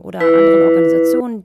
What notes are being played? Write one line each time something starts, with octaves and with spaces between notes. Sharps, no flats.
E4 B4